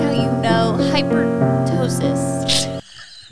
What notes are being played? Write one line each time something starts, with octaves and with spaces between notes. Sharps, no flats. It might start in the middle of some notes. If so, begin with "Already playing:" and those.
Already playing: C3 F3 A#3 C#4
C3
F3
C#4
A#3
C3
F3
C#4